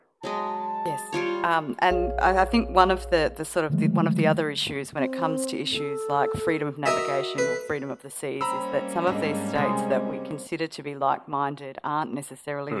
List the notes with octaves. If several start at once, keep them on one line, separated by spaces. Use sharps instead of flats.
F#3 G#3 D#5 A5
G3 F4 C#5
A#1 G#4 C#5 F5
D3 D#3 F3 F#3 G#3 A3
C4
A4
F#4 A#4 D#5 E5
A4 B4
G3 A#3 C4 C#4 A#5 B5 E6
G#2 G#3 D4
C3 G#3 C4